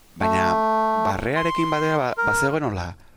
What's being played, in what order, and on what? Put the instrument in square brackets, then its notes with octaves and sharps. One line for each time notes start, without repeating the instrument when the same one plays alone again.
[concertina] A3
C6
A#4